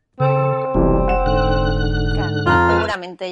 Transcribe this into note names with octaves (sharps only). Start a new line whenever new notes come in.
C#3 C4 A4
F1 B1 C3 E3 G3
F#5 E7
G#2 D3 F#6
F2 F4 A#5
B4 F6